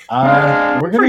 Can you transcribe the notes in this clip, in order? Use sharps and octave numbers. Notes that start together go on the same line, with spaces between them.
G#3 C4 D4 F5